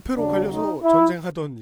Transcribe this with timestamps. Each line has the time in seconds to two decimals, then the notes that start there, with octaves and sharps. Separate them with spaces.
0.16 D#2 C#3 F#3 D4
0.49 D#4
0.83 E4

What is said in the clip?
패로 갈려서 전쟁하던